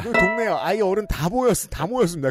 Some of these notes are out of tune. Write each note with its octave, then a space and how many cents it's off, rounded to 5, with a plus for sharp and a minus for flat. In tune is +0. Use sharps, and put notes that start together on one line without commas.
E5 +0 B5 -35